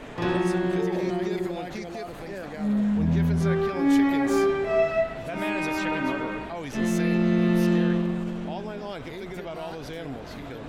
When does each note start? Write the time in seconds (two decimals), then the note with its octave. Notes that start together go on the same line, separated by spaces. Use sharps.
0.18 F3 F#3
2.54 G#3
2.98 E2
3.41 G4
3.74 C#4
4.29 G4
4.68 E5
5.32 G3 D#4
6.71 F3 A3